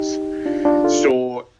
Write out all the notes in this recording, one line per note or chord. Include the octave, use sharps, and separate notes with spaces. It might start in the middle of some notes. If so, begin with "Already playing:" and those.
Already playing: D#4 G4
D4 F4
D4 F4
F4 A4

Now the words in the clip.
this. So